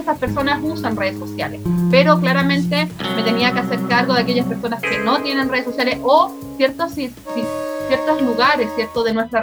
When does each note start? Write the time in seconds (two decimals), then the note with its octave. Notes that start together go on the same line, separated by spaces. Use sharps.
0.27 G#2
1.65 F3
3.00 C2 F#3
4.83 C#4 E4 G#4 A4 B4 C5 D#5 C6
7.26 D#4 C#5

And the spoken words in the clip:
esas personas usan redes sociales. Pero claramente me tenía que hacer cargo de aquellas personas que no tienen redes sociales o ciertos, ciertos lugares, ¿cierto? De nuestra